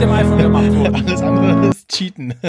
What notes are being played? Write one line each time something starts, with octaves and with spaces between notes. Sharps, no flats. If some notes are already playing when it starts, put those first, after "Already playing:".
Already playing: E2 B2 G#3
A#2 F3 A3 C#4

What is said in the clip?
dem iPhone gemacht wurden. Alles andere ist Cheaten.